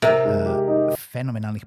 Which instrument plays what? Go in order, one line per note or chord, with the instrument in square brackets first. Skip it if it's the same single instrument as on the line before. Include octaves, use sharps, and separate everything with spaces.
[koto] C3 [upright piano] A#4
[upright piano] G#3
G4
D#4